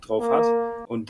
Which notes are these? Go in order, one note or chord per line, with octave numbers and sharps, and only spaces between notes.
A#3